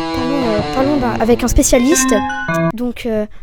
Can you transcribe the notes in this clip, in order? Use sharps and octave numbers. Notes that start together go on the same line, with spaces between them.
C5
C4
G#5
F#6
E3